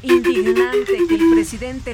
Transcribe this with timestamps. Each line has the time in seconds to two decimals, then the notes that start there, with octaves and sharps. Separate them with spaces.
0.09 F4
0.25 F4
0.35 F#4
0.45 F#4
0.56 F#4
0.72 G#4
0.88 G4
0.98 F4
1.09 E4
1.19 E4